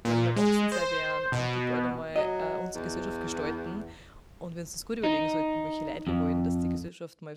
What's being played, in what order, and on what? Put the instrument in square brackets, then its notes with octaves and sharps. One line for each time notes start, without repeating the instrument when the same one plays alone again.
[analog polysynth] A#2
G#3
C5
B2
[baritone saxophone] F#3 [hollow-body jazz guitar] D#5
[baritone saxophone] E2
[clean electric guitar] D#4
F2